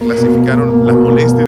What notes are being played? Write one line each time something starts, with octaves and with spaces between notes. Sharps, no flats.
A#3
B2
A#3
A#3
A#3
B2
A#3
A#3